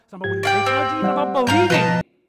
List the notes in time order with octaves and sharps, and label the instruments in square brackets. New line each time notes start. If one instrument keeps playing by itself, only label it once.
[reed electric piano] G#2 G4 G#6
[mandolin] D5 F5 G5
C4
[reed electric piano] G3 D5 F#5
[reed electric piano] G#2 E4 [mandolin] F5 A#5 G6
[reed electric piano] B2 F3 [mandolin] B4 D#5 A5